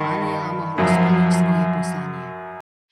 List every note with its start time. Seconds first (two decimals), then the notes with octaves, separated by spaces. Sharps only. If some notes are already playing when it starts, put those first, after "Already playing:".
Already playing: G2 D#3
0.78 F#2 F3 F#3